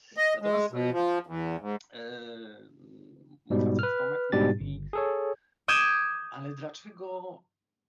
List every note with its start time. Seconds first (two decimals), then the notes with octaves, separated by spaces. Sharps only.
0.17 D#5
0.42 G#3
0.72 B2
0.93 F3
1.27 E2
1.60 G#2
3.50 G#2 B2 G3
3.79 B4 F6
4.32 G#2 B2 G3 D4 G4 A6
4.61 G1
4.93 G#4 A4 C#5
5.68 D6 D#6 G6 G#6 E7